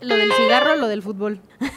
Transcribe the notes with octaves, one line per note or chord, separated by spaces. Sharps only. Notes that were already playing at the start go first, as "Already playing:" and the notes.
G#4
C5
D5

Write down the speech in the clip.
¿Lo del cigarro o lo del fútbol?